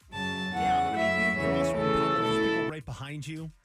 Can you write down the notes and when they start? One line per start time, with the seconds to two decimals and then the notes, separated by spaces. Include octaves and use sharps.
0.11 F#2 C#3 F#3 A5
0.52 E2 C#3 E3 F#5
0.94 F#2 F#3 A3 E4 E5
1.35 E2 C#3 E3 C#4 E4 C#5
1.77 C#3 E3 A3 A4
2.18 B2 A3 E4 A4